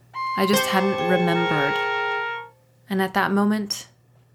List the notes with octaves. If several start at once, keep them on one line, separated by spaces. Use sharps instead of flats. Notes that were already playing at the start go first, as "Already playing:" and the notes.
C6
G4 C5 A5 C#6
G#4 G5
A#4